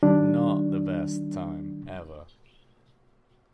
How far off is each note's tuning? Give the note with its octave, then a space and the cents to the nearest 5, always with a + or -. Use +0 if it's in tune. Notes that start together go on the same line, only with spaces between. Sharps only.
D#3 -10 G3 -40 D4 +0